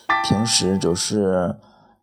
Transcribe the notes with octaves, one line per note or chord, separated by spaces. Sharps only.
G5 A5 D6 A6 B6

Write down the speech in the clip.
平时就是，